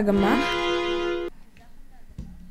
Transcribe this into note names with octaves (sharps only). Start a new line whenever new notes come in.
F4 G#4 B4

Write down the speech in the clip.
gemacht.